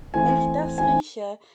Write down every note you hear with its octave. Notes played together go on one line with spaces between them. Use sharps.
E3 A3 C4 G#5
E3 A3 C4 G#5